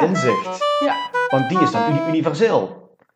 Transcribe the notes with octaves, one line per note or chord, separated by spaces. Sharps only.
E5
C6
F#3
D5
B5
B4
G5
F#4
A#3
E4